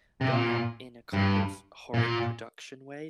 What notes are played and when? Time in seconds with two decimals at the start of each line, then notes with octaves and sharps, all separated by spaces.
0.21 C3
0.32 A#2
1.13 G2
1.94 A#2